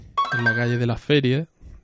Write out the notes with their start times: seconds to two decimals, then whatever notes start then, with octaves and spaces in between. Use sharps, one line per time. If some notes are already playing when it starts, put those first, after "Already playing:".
0.18 C#6
0.25 E6
0.32 G6
0.39 A#5
0.46 G6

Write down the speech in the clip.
en la calle de la feria,